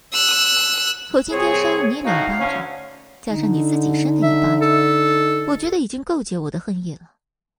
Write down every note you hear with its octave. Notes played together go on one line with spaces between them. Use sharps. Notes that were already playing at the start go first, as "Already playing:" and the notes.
E6 F#6
C2 C4 G#4 C#5
A2 D#4 F#4 F5
D2 C#4
D3 D#4
E5
A4